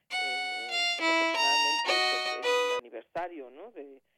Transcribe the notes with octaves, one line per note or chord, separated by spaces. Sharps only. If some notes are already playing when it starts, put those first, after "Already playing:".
F#5
F5
E4
A#5
F#4 D#5
B4 D#6